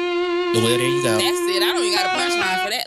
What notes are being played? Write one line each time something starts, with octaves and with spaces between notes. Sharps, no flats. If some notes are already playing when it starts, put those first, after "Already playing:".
Already playing: F4
F#4
D#4
F4
F#4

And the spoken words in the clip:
Well, there you go. That's it. I don't even got a punchline for that.